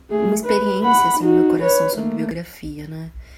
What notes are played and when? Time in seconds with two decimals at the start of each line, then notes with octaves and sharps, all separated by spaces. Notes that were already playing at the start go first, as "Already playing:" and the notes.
0.10 A3 G#4
0.45 B4
0.83 F#5 B5
1.20 D#4 F#4
1.62 B4 C#5
1.96 A3 A#3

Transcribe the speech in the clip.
uma experiência assim no meu coração sobre biografia, né?